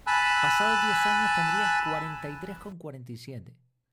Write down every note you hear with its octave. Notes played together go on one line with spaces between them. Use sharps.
G#5 A5 B5 E6 F#6